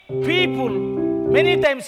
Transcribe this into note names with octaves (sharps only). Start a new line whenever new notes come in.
C3
C4
G3
E4
C3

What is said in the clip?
people, many times